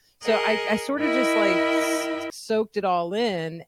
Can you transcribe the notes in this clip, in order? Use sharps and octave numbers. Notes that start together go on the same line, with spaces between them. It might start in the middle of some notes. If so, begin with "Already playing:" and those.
G#4 A#4 D#5 F#5
E4 A#4 D#5 E5 G5 B5